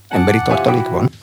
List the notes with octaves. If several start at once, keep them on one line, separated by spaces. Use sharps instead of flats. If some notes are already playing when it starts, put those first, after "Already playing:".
F#5 G#5 A5 D6
E3 F3 G4 C5 E5 G#5
E4 F#4 G5 B5